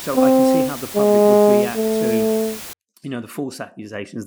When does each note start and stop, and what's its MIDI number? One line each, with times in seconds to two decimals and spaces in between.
0.16 0.66 60
0.95 1.64 56
1.75 2.55 57